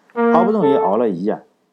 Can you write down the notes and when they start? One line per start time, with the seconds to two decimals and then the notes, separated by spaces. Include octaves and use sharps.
0.15 A#3
0.61 A4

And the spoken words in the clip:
好不容易熬了一夜，